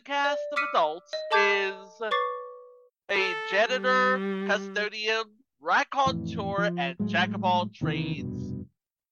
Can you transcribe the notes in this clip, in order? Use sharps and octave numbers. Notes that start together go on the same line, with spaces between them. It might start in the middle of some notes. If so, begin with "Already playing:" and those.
D5
D6 E6 F6 B6 C#7 D#7
D#5
A4 D#5 A5 D6 G6 G#6
B4 C#5 C#6 D6 A6 C7
A4
G3
F2 A2 E3
F3
A2 F#3 G#3
D#2 C3 D#3 E3
F1 G2 B2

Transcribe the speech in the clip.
cast of adults is a janitor, custodian, raconteur, and jack of all trades,